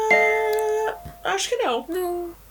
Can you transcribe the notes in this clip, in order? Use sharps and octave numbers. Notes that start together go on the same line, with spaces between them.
D#5 F5 C7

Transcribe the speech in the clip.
Ah, acho que não.